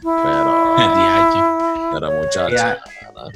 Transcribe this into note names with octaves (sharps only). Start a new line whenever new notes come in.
E4
C#5
B4